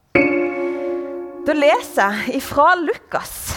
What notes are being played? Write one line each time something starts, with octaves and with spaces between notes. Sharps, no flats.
C#4 D4 F4 C#7 D#7 E7